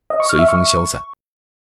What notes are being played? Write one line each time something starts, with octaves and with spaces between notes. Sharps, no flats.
D#5
C#6
F6
E5
C#6